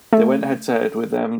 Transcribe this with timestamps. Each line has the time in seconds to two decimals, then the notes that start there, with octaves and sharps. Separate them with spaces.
0.13 A3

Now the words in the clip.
They went head to head with them.